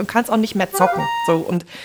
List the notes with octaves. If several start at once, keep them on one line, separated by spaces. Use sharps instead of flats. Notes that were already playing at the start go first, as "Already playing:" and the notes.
G4
B4
F5
G4
A#5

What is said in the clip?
und kannst auch nicht mehr zocken. So, und